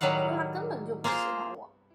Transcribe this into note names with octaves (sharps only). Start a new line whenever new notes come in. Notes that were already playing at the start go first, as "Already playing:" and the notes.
A2 D#3 F#3 G3 F5 F#5
A#3 F4 G#4 A#4 C5